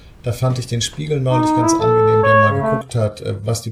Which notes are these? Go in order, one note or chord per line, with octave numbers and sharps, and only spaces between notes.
D#4
E4
A4
C#5
C#3
A3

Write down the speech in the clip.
Da fand ich den Spiegel neulich ganz angenehm, der mal geguckt hat, äh, was die